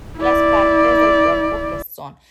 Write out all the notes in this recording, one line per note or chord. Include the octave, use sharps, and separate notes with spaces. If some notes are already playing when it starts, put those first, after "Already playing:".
E4 D5